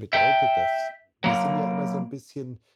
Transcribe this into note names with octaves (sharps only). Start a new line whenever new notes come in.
E5 G5
F#3 A#3